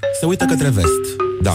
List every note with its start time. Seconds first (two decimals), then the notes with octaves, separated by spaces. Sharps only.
0.03 C#5
0.41 C4
0.84 G4
1.20 F#4